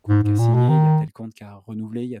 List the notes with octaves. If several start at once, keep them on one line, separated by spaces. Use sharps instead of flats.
G#2
G#2
A#2
B2
D#3